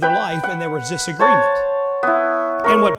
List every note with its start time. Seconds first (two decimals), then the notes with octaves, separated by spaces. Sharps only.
0.02 B4 G5
0.44 F#5
1.19 C5 C#5 A5
2.03 B3 E4
2.64 A#4 C#6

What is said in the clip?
their life, and there was disagreement. And what